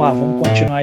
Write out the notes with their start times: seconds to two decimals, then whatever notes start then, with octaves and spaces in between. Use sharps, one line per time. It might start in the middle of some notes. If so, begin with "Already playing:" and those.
Already playing: B2
0.44 A2